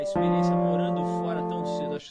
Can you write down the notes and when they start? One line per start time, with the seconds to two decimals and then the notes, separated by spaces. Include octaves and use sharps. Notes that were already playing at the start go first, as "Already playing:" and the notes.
Already playing: G3
0.15 F3 C#4
0.49 G3
0.85 A3
1.20 A3
1.55 D3